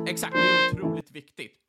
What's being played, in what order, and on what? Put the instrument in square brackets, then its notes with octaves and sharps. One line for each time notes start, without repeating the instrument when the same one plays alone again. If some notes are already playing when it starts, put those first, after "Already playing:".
Already playing: [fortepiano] E3 A3 E4
[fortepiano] F3 A#3 D4 [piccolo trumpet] C5
[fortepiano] E3 A3 E4